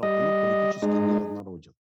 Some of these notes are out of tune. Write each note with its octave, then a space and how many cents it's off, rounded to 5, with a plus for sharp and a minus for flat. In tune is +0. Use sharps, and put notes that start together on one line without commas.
G3 +0 D#5 +0
G#3 +0 D#4 -40